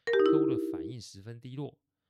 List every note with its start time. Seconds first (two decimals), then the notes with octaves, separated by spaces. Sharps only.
0.07 A#4
0.13 G4
0.20 D#4
0.26 E4